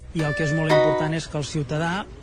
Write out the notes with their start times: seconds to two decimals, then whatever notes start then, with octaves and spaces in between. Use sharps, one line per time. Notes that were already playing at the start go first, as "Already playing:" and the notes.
0.19 D5
0.69 D#4 F#4 B4 B5